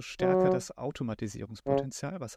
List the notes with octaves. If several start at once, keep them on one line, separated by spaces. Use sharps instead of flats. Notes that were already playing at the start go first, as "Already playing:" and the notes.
F#3
C#3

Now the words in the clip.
stärker das Automatisierungspotenzial, was